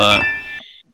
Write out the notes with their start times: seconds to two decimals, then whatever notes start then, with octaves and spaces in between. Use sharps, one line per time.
0.11 D7
0.16 E7
0.21 A6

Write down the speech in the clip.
Ouais.